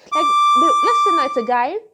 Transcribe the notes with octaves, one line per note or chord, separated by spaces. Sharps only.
D6